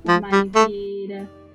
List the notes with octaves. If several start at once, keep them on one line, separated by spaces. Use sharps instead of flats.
F3
G3
A3